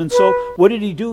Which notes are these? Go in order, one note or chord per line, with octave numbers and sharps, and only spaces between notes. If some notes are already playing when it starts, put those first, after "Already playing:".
B4